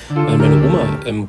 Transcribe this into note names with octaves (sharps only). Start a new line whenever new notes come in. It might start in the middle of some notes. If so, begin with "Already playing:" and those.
D3
F4 A4
D3
G4 A#4
D2
A3
D2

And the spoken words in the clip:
äh, meine Oma im